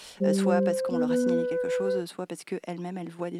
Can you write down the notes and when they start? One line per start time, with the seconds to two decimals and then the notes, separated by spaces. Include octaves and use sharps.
0.21 G3 C5
0.44 C5
0.91 B3 B4
1.08 B4